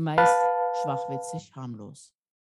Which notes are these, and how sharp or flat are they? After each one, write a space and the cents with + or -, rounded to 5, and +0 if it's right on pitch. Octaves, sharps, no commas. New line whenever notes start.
B4 +0 F5 +15 A5 +0